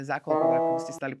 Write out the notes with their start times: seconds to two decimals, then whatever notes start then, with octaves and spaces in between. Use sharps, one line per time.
0.30 D#3
0.41 E3